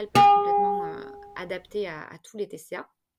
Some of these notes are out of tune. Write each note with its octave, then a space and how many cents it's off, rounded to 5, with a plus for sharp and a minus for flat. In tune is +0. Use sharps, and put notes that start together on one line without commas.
G#4 -40